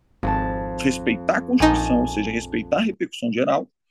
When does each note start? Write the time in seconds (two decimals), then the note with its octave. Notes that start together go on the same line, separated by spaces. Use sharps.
0.23 G#1 F2 A5
1.60 A#1 D#4 G#5 A5